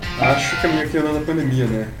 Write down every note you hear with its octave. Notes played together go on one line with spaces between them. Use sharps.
F3
C#5 F5 G5 D7
B4 A5
A#2 F3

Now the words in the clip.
Acho que é meio que ano da pandemia, né?